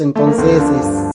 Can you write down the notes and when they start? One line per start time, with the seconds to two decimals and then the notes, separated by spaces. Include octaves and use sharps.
0.15 F3 A3
0.27 A#3
0.38 D2 C4
0.60 F3 D4
0.81 G2